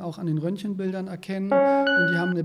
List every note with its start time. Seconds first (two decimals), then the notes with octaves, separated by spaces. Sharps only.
1.52 C#4
1.87 F#6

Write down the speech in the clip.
auch an den Röntgenbildern erkennen und die haben eine